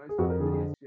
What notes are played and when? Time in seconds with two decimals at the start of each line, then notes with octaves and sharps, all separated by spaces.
0.09 G#4
0.18 F2 F#4
0.30 A#4
0.40 D3 G#4
0.52 G#4